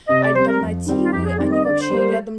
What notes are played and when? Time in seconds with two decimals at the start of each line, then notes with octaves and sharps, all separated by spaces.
0.08 C3 D#5
0.22 D5
0.35 G3 C4 C5
0.48 A#4
0.61 F2
0.86 D#3 G3 C4 G4
1.04 F4
1.12 F2 G4
1.25 G#4
1.38 D#3 G3 C4 G4 D5
1.52 D#5
1.64 D3 D5
1.81 C5
1.90 G3 A#3
1.99 C5